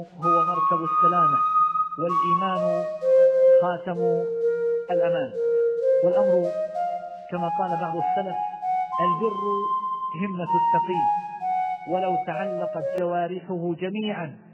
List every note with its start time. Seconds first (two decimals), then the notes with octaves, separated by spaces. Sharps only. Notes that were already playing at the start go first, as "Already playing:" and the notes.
0.23 D#6
0.47 D#6
0.54 C#6
0.85 D#6
2.10 C#6
2.56 D#5
3.02 C5
3.34 C5
3.96 A#4
4.41 A#4
4.88 C5
5.35 A#4
5.77 A#4
5.81 C5
6.12 C5
6.43 D#5
6.75 F5
7.37 G#5
7.68 G#5
7.99 F#5
8.30 G#5
8.62 F#5
8.92 C6
9.23 C6
10.47 A#5
10.94 G#5
11.41 F#5
11.87 F#5
12.34 D#5
12.81 C#5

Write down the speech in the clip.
هو مركب السلامة والإيمان خاتم الأمان. والأمر كما قال بعض السلف البر همة التقي ولو تعلقت جوارحه جميعا